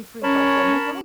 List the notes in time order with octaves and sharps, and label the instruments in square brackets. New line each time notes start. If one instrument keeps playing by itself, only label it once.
[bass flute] C#4 [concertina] A#4 A5 B5 [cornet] C#5